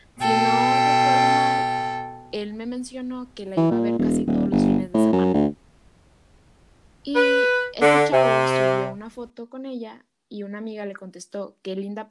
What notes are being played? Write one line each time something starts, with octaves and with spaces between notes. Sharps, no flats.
B2 A4 G5
E3
A#2
E1
D#1
G1
A2
F#2
D2
B4
D3
C3